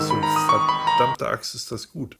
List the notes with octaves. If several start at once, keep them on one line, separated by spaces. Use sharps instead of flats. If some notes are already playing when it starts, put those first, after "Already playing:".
Already playing: G#2 D#3 E6
B5
A#5
D#6
C#6
B5
A#5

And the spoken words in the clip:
ich so, verdammte Axt ist das gut.